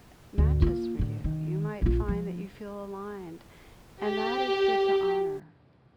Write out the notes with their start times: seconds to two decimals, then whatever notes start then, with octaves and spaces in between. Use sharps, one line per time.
0.38 G#1 D2
0.62 A#3 F4
0.99 A2 D3
1.24 D#3
1.82 A#1 F4
2.08 F3
4.06 G4